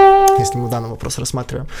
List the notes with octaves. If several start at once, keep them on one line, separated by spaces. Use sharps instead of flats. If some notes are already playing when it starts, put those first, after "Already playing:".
Already playing: G4